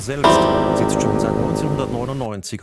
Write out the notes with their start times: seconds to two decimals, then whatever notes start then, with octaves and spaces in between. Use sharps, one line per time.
0.24 G#1 E2 F#3 G3 C4 E4